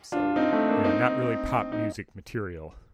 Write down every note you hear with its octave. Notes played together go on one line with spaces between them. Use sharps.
D4 F4
C4 D#4
A3 C4
A#3 D4
C4 D#4
D#4